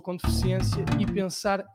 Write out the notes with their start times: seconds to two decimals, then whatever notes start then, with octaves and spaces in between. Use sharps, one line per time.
0.24 D1 E4
0.42 B2 D#3
0.60 G#1 B3
0.72 D#2 A#2
0.87 A#2 D3
1.03 D3 F3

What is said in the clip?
com deficiência e pensar